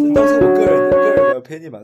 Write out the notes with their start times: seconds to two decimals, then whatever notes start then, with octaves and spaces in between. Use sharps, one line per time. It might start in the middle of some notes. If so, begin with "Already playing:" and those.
Already playing: D4
0.16 C#5
0.41 F#4
0.67 C#5
0.92 C#5
1.17 C#5